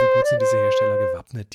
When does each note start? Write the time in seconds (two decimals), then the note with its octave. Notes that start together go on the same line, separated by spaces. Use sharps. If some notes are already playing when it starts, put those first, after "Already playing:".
Already playing: C5
0.24 D5
0.39 C5